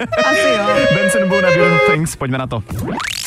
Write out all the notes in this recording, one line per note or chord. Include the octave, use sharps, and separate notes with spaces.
E5
D#5
C5
C#5
C#5
C5
G#4